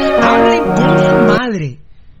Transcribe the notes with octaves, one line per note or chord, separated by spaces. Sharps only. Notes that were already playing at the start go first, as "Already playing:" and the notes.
Already playing: C#4 F#4 D#5
A#3
D#3 F#3 A#3 D#4 A#4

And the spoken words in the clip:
Hablen con su madre.